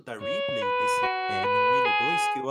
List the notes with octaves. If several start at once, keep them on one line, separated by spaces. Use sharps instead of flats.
C#5
B4
F#4
B4
G#4